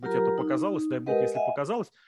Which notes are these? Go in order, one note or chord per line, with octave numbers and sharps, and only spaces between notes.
F#3 F4 G4 A#4 A#5
D#4
G#3 G4 A#4 B4 D#5 F#5
D#5 E5 F#5 G#5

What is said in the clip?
быть, это показалось, дай бог, если показалось.